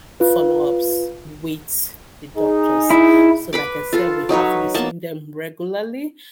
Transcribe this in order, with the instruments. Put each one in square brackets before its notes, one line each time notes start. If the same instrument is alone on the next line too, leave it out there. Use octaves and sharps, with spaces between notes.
[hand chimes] F4 B4
[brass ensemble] D#4 G#4
[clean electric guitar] E4
[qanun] B4 B5 D6
F4 A4
F#3 D#4 B4 C#5
A#3 B3 A5